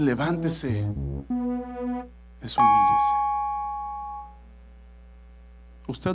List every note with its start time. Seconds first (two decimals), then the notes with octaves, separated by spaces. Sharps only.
0.24 E3
0.69 G#2
0.96 C#2
1.30 B3
2.58 G#5 C#6